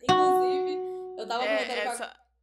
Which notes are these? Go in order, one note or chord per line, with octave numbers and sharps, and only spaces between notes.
F#4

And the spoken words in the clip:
Inclusive, eu tava é, comentando é, com a...